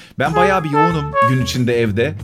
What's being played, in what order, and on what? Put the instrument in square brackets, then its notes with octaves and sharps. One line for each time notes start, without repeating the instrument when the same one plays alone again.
[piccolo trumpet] G#4
A4
C#5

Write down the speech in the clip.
ben bayağı bir yoğunum gün içinde evde.